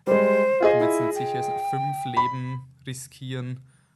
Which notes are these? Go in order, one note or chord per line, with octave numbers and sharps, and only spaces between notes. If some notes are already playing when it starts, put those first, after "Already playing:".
G3 G#3 C5
F4 G#4 D#5
E4
G5
B5